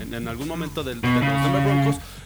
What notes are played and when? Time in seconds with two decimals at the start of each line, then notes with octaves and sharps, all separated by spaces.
1.04 B2
1.22 C#3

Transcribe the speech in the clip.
En, en, algún momento de, de, los Denver Broncos.